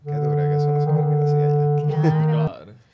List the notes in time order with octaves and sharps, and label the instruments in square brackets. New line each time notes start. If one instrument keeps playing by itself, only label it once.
[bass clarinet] D3
D#3
D3
D3
D#3